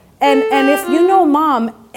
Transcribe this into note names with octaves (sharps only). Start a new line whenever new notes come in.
A4
G4
F4